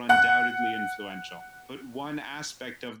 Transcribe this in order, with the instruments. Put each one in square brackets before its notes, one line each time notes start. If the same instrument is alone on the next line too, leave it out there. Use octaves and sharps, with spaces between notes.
[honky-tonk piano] F#5 F#6